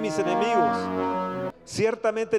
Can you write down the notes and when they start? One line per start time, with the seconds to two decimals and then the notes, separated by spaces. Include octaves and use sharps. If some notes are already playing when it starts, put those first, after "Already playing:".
Already playing: D#3
0.25 A#3
0.61 F#2
0.96 F#3
1.32 C3